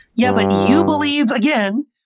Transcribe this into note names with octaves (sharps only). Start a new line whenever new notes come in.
G2